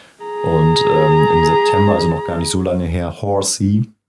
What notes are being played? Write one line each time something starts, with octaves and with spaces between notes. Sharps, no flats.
G#4 A#5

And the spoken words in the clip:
und ähm, im September, also noch gar nicht so lange her, Horsey.